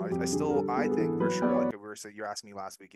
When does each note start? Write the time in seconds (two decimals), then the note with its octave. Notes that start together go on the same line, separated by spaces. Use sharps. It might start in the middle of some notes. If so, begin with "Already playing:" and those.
Already playing: F3 G3 F#4
0.11 F2 G4
0.33 D3 G#4
0.50 A#4
0.54 G3 A4
0.76 B3 G#4
0.83 A4
0.91 G#4
0.98 E3 A4
1.20 F#3 B4
1.42 B3 D5
1.49 C#5
1.56 D5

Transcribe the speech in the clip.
I, I still, I think for sure, like we were you asked me last week